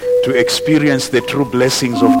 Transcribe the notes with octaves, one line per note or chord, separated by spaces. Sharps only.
B4
B5
C4 C#4 F5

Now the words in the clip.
to experience the true blessings of